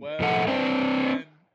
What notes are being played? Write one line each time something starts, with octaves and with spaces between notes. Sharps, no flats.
A2 F3 A4 F#5
C4 D4 C5